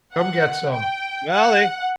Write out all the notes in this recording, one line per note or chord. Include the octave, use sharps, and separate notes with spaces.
F#5
G5
F#5